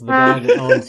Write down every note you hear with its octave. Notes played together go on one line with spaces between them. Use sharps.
C4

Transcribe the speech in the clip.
the guy that owns